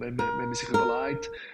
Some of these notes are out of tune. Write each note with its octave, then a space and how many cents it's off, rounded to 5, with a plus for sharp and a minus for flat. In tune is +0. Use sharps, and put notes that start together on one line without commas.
A#4 +30
A#4 -15